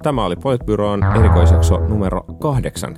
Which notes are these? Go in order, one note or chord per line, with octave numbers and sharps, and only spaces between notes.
G2
G#2
E2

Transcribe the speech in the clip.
Tämä oli Politbyroon erikoisjakso numero kahdeksan.